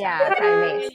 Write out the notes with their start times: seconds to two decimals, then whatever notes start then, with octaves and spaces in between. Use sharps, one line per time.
0.18 C#5
0.24 D#5
0.29 G4
0.35 F#5
0.40 G#4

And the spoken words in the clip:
ya, tal vez,